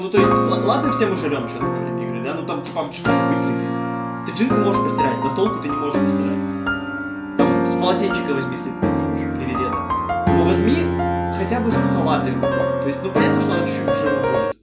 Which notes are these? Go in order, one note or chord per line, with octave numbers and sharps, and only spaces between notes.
A#2 G#3 C4 C#6
D#6
C#6
D#6
C#6
C3 F3 C4 C#6
A#2 F3 A#3 C#4 F6
A#2 G#3 C4 D#6
C6
A#5
A#5
C#6
D#6
G2 G3 C#4
F6
G2 F3 A#3 C#4
F6
F2 D#3 A#3 C#4
D#6
C#6
C6
F5
F2 C#3 F3
F5
C3 G3 A#3 C#4
C#5
C5
C#5
G#2 D#3 A#3 C#4 A#4
C5
C#5
C5
A#4
C#5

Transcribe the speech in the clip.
ну то есть, ладно, все мы жрем что-то во время игры, да? Ну там типа джинсы вытри ты. Ты джинсы можешь постирать, на столку ты не можешь постирать. Там с полотенчика возьми, если ты такой уж привереда. Ну возьми хотя бы суховатой рукой. То есть, ну понятно, что она чуть-чуть в жиру будет.